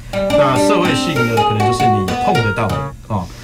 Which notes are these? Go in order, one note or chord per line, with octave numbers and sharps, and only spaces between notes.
G3
D4
G3
C4
A#4
G#4
F#4
F#4
B3
A#4
C#3